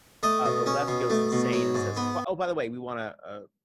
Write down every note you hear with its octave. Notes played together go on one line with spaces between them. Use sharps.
A3 D#5
B2
C#4
B2
A3
B2
F#3
G#2
B3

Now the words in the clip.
uh, the left goes insane and says oh by the way we want to uh,